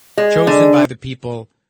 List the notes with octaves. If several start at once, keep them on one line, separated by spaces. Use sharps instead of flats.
G#3
D3